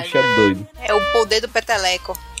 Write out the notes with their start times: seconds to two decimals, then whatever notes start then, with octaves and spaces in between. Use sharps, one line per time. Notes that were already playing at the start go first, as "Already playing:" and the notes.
0.13 B4
0.89 D5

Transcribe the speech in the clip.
O bicho é doido. É o poder do peteleco.